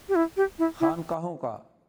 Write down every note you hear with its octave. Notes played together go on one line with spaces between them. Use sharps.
G4
E4
G4
E4
E4